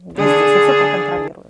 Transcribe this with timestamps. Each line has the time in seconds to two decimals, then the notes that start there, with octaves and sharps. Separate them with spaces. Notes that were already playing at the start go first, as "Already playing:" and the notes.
0.17 D3 D4 G#4